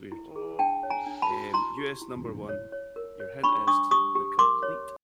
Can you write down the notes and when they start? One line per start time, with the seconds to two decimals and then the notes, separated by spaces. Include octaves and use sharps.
0.12 E4
0.36 G#4
0.59 D4 G5 A5
0.83 C#5
0.90 G#5 A#5
1.06 D4
1.22 A5 B5
1.30 F#4
1.54 E4 A#5 C6
1.77 G4
2.02 E4
2.25 E4
2.49 C#5
2.72 C#5
2.96 A#4
3.20 C#5
3.44 D4 B5 C#6
3.67 D4 C#6 D#6
3.91 G4 C#6 D#6
4.15 G4
4.39 A#4 C6 D6
4.63 C#5